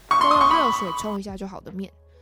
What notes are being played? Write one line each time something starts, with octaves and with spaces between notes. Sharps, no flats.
C#6
C6
D#6
C#6
B5